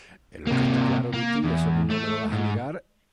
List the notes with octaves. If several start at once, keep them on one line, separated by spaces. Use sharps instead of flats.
C3 A#3
A#3
E2
A3
G#2